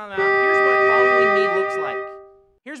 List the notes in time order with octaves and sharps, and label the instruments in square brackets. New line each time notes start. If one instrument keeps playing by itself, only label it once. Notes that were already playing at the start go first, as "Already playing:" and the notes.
[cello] G4 D#5